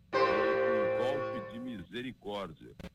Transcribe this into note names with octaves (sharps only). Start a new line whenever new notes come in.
A2 G4 C5